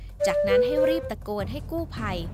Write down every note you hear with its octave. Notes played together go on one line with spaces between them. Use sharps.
D5
B4
C5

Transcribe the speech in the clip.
จากนั้นให้รีบตะโกนให้กู้ภัย